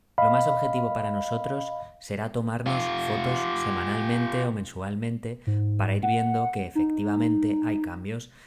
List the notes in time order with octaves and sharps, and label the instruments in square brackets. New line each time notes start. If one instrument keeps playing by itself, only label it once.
[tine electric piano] D#5 F5 B5
[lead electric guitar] F4 G4
[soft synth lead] G#2
F#5
D#4